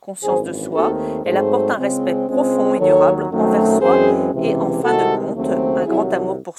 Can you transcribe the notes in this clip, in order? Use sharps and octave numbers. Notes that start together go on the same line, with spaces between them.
G#1 F#2 E3 G#4 C5
D#2 D#3 A3 C4 F#4 A4
G#2 F#3 A3 C4 G#4 C5
C#2 C#3 G#3 C4
C#2 C#3 G#3 C4
D#2 D#3 F#3 A4 C#5
F#2 D#3 F#3 A3 C4
F#2 E3 G#3 C4 G#4 C5
C#2 C3 E3
C2 C3 D#3 G#3 F#4 A4
D#2 C#3 F#3 A3 C4
C2 C3 D#3 F#3 E4 G#4